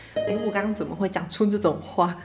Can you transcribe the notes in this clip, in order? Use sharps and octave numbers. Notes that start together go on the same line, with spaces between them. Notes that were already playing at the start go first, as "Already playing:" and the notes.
D#5
G#4
G#4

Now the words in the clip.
哎，我刚刚怎么会讲出这种话？